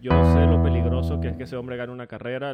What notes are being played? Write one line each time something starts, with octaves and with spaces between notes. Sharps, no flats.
E2 B4